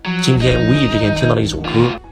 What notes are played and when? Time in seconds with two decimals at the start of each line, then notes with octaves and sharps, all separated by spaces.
0.05 F3 F#3
0.42 D#4
0.82 D#3
1.65 A2 F4